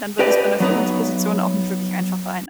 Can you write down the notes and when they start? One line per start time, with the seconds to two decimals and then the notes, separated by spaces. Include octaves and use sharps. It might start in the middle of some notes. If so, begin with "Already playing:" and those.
0.19 G4 B4 D5 D#5 G5
0.60 F#3 B3 D#4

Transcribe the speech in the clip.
dann wird es bei einer Führungsposition auch nicht wirklich einfach sein.